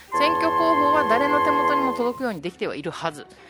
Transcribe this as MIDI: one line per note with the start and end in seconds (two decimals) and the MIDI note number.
0.13 2.18 40
0.13 2.18 73
0.13 2.18 81
0.13 2.18 84